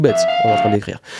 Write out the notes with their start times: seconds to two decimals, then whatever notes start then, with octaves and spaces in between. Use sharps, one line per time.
0.09 F2 E5
0.28 F5
0.47 D3 F#3 A3 F5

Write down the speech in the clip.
bête, on est en train d'écrire.